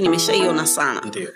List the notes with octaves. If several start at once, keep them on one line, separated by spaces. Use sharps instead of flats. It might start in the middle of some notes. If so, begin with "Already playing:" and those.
E3 G#4
A4
B3 E4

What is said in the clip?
nimeshaiona sana